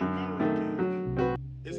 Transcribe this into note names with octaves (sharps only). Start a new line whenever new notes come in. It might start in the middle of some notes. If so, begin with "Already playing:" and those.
F#2
D#3 A3
F#3
C4 F#4 B4